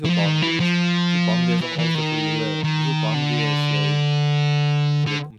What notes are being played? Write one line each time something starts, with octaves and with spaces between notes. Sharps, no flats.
E3
F3
E3
D#3
E3
F3
E3
E3
D#3
D#3
D3
D3